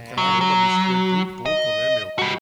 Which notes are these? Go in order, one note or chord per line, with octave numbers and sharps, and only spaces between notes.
F#3
F#3
D#5
G3 F#4